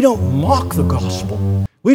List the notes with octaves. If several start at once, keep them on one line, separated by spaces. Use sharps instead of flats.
F#2
F2
F2
F#2
G2